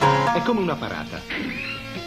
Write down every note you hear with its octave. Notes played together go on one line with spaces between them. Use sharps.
C#3 G#3 C4 C#4 G#4 A#5
A#3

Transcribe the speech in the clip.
È come una parata.